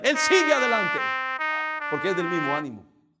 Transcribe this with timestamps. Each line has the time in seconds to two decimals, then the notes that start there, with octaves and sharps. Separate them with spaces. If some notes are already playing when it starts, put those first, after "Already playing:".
0.15 D#4
0.56 D4
0.98 C4
1.39 D#4
1.81 D4
2.21 C4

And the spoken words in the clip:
Él sigue adelante porque es del mismo ánimo.